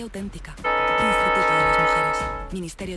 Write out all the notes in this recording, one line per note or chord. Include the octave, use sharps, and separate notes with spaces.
C#4 D#4 A4 B4